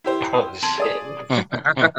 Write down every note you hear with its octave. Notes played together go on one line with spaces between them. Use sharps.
E4 G4 C5
A5 C6 G#6 D7 D#7 F#7
G#4 D5 D#6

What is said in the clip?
Oh shit!